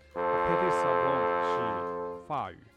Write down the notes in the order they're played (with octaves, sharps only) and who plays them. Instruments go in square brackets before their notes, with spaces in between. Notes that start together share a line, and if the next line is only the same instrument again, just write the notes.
[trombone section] F2 A4 C5